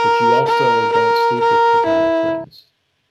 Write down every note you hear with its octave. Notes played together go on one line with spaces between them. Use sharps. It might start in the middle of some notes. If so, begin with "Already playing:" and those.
Already playing: A#4
A#4
A#4
A#4
E4